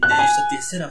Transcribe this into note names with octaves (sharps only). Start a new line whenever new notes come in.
F#6
A5
G#5